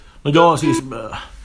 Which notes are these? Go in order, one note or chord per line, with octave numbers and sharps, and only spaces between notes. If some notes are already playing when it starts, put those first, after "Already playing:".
A#4
E4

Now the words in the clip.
No joo, siis äh,